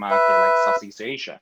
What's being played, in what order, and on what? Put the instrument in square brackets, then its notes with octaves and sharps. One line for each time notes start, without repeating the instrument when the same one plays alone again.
[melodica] B4 E5